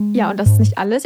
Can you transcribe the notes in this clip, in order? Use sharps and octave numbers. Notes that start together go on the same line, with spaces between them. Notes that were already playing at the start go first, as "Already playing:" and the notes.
Already playing: G#3
G#2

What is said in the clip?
Ja, und das ist nicht alles.